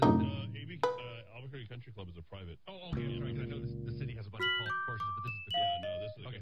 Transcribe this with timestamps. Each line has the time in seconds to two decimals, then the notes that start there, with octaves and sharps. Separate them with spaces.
0.02 F#2 A2 C3 D4 D#4
0.83 B4
2.93 C#2 A#2
4.40 F#4 F6 B6 F#7
4.66 D6 G6
5.00 D6
5.27 E7
5.51 F5 F#7
5.83 D#5